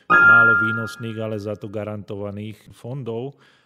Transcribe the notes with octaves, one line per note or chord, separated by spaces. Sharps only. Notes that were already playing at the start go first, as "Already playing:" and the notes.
D#6 F6 G#6